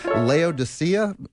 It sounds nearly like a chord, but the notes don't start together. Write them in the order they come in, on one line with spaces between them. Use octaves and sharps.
F4 C#5 A4 E5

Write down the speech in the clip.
Laodicea